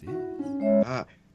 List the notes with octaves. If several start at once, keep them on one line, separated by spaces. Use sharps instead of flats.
E4 F#4
C#4
G#3 C#5 E5